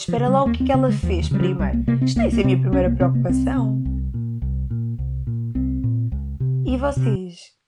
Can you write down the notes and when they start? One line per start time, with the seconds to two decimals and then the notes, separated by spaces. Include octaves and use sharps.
0.08 F3
0.17 C#3
0.27 G3
0.46 D#2 A#3
0.60 C4
0.74 C#3 C4
0.89 G#3
1.03 D#2 F3
1.22 D#3
1.31 C#3 G3
1.41 F3
1.59 C2 G3
1.73 A#3
1.87 C3 A#3
2.01 C4
2.16 C2 A#3
2.32 A#3
2.44 C3 C4
2.72 C2 C#4
2.87 A#3
3.00 C3 C4
3.15 A#3
3.29 C2 C4
3.57 C3
3.85 C2
4.14 A#2
4.42 C2
4.70 A#2
4.99 C2
5.27 A#2
5.55 C2 C4
5.84 A#2
6.12 C#2
6.40 C3
6.68 C#2
6.96 C3